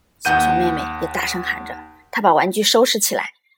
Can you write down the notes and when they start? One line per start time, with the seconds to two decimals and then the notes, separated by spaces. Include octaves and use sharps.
0.25 D#2 F#5 G6 D#7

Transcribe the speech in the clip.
小熊妹妹也大声喊着，她把玩具收拾起来，